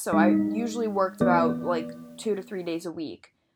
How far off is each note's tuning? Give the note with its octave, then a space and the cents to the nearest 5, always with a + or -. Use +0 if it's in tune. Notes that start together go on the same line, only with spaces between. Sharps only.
G#3 -40 D#4 +0
E3 +0 B3 -30 D5 +0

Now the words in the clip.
So I usually worked about like two to three days a week.